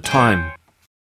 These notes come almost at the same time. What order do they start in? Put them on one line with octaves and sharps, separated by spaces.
G#5 G5 C5 C#5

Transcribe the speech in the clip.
time.